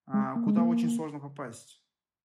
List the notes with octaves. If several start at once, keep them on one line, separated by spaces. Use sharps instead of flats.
G#3
A#3
G#3
A#3